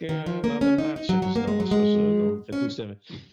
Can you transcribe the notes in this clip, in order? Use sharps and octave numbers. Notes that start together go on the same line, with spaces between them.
D#3
F3
A#3
C#4
D#4
D#4
F#3
F#3
A#3
G#3
F#3
G#3
C#4